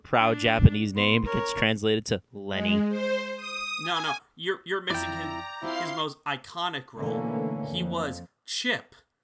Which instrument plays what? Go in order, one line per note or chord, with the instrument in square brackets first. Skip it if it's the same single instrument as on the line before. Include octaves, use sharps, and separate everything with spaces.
[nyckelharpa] D4
B3 C6
A#4 C#5
[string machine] G#3
C5
D#6
G#5
[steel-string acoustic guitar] F2 E4 [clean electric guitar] D5 G5 [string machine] A#5
[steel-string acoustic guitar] C4 F4 G4 [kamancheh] E4 [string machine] F5 C6 C7
[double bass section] B2 D3 E3 A3 A#3 C#4
F2 F3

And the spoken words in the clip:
proud Japanese name gets translated to Lenny. No, no, you're you're missing his his most iconic role. He was Chip,